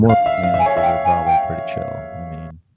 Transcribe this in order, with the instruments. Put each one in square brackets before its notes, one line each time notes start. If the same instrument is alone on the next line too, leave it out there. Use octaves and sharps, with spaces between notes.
[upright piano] F5
E5
F5
E5
[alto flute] G#5
[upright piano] C#5
E5
[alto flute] G5
G#5
G5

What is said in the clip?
more Managers are probably pretty chill. I mean,